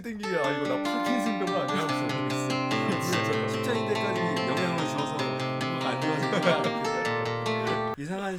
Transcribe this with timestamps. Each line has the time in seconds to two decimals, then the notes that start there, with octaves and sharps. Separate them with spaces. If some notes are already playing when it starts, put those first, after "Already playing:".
0.23 A4
0.44 D4
0.65 G3
0.85 F4
1.06 G3
1.26 G3
1.47 G4
1.68 D4
1.89 C3
2.09 C3
2.30 C3
2.50 C4
2.71 A2
2.92 A2
3.13 A2
3.33 A2
3.53 C4
3.75 A3
3.95 A3
4.15 F3
4.36 C4
4.57 C3
4.78 D#4
4.98 D#4
5.19 C3
5.40 C3
5.61 C3
5.81 A#3
6.02 D#3
6.23 G4
6.42 A#3
6.64 A#3
6.85 A4
7.05 A#2
7.25 A#2
7.46 A3
7.67 G4